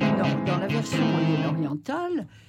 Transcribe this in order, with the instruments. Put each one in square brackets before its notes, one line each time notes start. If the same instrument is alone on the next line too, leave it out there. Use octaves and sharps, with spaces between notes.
[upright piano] A2 E3 G#3 C4 [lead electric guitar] D3
[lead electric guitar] C#3
D3
D3
[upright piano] A2 E3 G#3 C4 [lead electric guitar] D#3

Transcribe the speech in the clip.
Voragine. Non, dans la version moyenne-orientale,